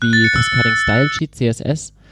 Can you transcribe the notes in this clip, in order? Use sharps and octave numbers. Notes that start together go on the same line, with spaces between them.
F#6
A6
C#7
E6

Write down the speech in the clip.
wie Cascading Style Sheet, CSS,